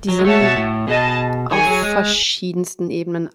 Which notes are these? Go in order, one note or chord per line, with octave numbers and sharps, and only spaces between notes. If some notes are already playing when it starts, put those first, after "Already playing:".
F#3
G#3
A3 F#4 C#5 E5 A5
B2
A2
B2 G#4 D#5 A5
D#3 G#4 C#5 G#5
F#3
G#3